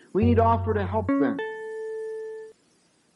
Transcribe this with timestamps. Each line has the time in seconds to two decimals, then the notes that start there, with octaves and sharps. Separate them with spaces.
0.22 F#2
1.09 C#4
1.39 A4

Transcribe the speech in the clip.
We need to offer to help them.